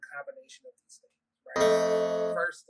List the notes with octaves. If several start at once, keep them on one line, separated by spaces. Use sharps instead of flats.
F2 A3 D#5